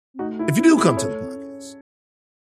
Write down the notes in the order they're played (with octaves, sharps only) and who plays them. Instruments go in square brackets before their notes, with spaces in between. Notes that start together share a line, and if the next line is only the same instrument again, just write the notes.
[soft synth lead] C4
[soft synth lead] A3 [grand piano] D#4 F#4
[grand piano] E4
[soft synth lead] C4 [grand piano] E4
[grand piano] E4 G#4
A4 C#5
[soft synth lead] A3
C4
C#4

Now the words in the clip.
if you do come to the podcast,